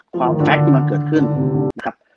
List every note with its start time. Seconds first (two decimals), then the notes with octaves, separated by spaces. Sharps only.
0.14 F3
0.28 D#3
0.40 D3
1.16 D3
1.36 C3
1.54 D3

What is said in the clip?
ความแฟกต์ที่มันเกิดขึ้นนะครับ